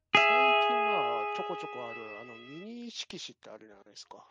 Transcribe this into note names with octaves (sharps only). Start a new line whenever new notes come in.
G#4 E5